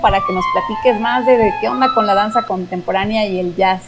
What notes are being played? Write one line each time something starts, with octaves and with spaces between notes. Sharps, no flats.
D6
C#6
C6
A#5
A5
G#5
A5
A5
A5
G#5
D#6
E6
E6
E6
E6